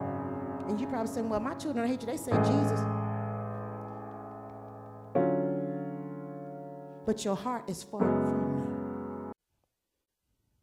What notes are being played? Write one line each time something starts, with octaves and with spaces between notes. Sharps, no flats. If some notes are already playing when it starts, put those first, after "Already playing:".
Already playing: G#1 F#2 C#3
A1 A2 G#3
D3 F#3 C#4 F4
F#2 C#3 G#3 B3 F#4